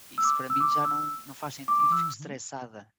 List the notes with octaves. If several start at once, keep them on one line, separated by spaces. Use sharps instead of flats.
E6
D6
E6
D6
D6
E6
D6
D6
E6